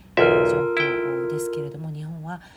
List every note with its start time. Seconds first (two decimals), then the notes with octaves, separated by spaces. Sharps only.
0.17 B1 E2 F4 A4 A#4 E5
0.77 E4 G5